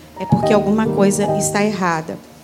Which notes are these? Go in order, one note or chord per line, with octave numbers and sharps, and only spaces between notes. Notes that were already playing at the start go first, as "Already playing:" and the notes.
A#5
G#5
D#2 D#5 G5
D#3 G3 A#3
G#5
D#2 D#5 G5